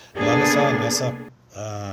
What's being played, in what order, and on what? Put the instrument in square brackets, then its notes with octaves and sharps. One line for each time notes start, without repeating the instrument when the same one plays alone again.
[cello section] A#3 B3 D4 G#4 A4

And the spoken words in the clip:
lá nessa, nessa